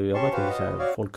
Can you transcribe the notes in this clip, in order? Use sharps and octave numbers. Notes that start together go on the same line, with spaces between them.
C#4 G4 A5 C6 C#6
F#4 G4 B4 C5 F5
D#5
F#4 C#5 D5 F5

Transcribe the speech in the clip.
jag bara tänker så här, folk